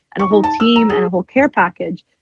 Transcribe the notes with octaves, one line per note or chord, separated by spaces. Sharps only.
C#6
D#4
A5
E6
A#5
G#4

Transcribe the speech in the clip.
and a whole team and a whole care package